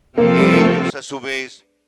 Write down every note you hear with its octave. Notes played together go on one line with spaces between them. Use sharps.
C3 F3 A#3 C4 F4 A4
G3
A#3
A3